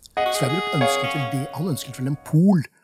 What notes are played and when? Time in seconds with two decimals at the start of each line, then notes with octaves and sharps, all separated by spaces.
0.17 G#4 D#5 F#5
0.26 F#4
0.34 G#4
0.49 G#4
0.81 G#4 C#5 F5
1.03 C#4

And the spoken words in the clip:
Sverdrup ønsket vel det, han ønsket vel en pol